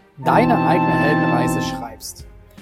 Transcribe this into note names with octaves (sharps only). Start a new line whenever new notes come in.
B2 E3 C4 D#4 A5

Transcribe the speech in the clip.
deine eigene Heldenreise schreibst.